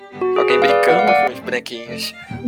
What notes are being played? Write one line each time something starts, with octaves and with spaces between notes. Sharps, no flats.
F#4
G#4
G#4 B4
F5
B4 D5
F#5
F5
D5 F#5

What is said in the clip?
Alguém brincando com os bonequinhos.